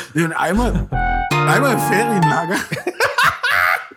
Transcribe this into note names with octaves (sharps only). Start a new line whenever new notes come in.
G1
E1 F#5 G5
D3 F4 A#4 D#6
A#3 G#5
E4 G#4 A5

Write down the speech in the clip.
Und einmal, einmal im Ferienlager.